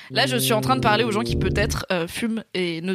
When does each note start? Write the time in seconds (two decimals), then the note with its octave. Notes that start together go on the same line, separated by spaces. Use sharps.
0.11 C3
0.64 A#2
1.29 E1 D2 C#3